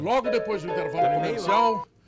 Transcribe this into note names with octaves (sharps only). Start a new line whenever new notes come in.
A4 B4 C#5 D#5
D#4
A4 B4 C#5
G4 B4 F5
C#4 D#4 C5
F4 B4 B5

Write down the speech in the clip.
Logo depois do intervalo Tá comercial,